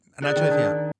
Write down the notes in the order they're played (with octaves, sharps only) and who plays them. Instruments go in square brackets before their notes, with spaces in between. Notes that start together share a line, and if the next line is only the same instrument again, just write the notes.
[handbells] G#4 D5 F#6 [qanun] A#4
[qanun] D#3
[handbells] D4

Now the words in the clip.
Nacho decía,